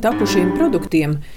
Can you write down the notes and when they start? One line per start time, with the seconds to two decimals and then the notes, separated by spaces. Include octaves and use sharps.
0.11 G#2
0.20 G2
0.28 G3